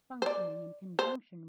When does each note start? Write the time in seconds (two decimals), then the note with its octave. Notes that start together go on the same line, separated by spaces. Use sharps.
0.22 C5
0.26 D5
0.99 C5